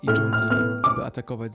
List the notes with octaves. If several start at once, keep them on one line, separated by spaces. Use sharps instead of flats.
A2 F6
F6
B3 F6
D6